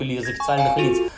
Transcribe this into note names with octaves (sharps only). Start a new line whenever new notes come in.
G#6 A#6
G#5 C#6
F5 G#5
F4 F#4 A4 D#7 F7